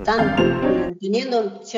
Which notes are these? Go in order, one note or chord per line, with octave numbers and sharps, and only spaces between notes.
G#1 F#2 F5 G6 A6
C3 F3 A3 C5 F7
C4 D4 D#4 C#5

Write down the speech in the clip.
están mm, teniendo,